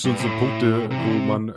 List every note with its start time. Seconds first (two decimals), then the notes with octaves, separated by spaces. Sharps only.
0.04 G2
0.19 C3
0.26 A2
0.90 C3
0.98 E3
1.06 D3
1.13 C3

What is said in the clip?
so, so Punkte, wo man